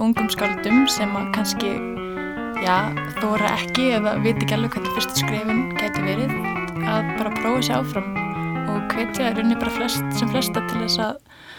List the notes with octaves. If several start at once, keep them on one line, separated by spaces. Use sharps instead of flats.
F#3 G4
F#3
G#4
E4
G#4
B3
G3
G3
C#4
A#3
F#3
F#3
D4
A#3
E4 A4
D3 B4
B3 C#5
G3 C#5
F3 C5
F3
B3
G#3
C#3
C#3
B3
F#3
C5
C4 B4
C#3
F4
A3
F#4
F3
D4 F4
D3 F4
F#4
A3
F#4
F3
G4
E4 F#4
E3
G4
C#4
F#4
A3
F4
D4 F#4
D3
B3
G3
E3 G#4
E3
C4
G#3
E4
G3
C#4
A#3
A#4
C#4 A4
C#3
G#3
F3
F3 A4
F3